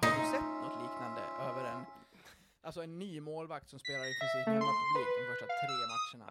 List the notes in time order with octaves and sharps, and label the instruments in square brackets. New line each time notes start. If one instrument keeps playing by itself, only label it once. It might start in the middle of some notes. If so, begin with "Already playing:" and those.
[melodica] C#4 F4 E5 [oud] D#4
[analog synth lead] B6
A#6
E5
A3
C6
B4
F5
E6
D#6